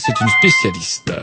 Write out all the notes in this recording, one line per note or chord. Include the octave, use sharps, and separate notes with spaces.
A5
E5
D#6
F#5
C6